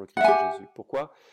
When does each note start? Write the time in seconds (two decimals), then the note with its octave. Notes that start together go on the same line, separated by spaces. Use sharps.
0.17 F#5
0.21 E5
0.24 G#5
0.28 G4